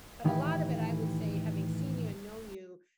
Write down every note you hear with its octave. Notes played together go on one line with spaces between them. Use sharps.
A2 D#3 E3 E4 G4